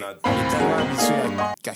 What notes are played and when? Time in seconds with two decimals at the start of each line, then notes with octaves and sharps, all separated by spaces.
0.24 F#1 D#2 A2 C4 F5 B5
0.60 G#3 C#4 F#4 G#4 A#4
0.78 B1 C4 F#7
0.98 A3 A#3 D4 D#4 G#4 F5
1.24 G2
1.38 D#5 F#5 G#5 C6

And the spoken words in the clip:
not on est tellement dealing. habitué à, à